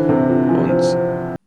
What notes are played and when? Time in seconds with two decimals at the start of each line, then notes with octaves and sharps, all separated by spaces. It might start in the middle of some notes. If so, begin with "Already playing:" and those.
Already playing: D3 E3 C5
0.09 C3 A4
0.29 D3 F4
0.49 F3 G#5
0.69 C5